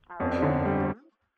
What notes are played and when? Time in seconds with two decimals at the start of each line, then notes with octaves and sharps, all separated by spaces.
0.20 F2 B3 C#4
0.31 C4 D4
0.42 D3 C#4 D#4
0.54 C4 D4
0.65 G3